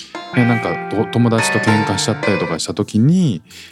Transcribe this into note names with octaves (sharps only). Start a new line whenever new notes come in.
F4
F3 G4
G3 F#4 A#4 C#5 D#5 A5
D3 F4 A4 A#4
B4 C5 D5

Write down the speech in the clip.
いなんか友達と喧嘩しちゃったりとかした時に、